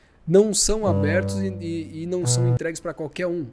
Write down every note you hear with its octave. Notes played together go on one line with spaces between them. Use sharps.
G2
B2